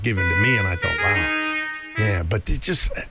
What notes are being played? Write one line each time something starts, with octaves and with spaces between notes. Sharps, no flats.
B4
A#4
G#4
D#4
E4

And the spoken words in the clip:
given to me and I thought, wow. Yeah, but it just